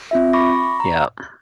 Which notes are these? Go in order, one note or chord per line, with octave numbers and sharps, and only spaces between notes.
C4 F4 E5
B5 C#6 D6 A#6
A#5